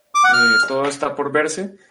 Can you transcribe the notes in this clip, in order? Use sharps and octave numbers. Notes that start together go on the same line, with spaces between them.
D6
F#5
F6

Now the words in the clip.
Eh, todo está por verse.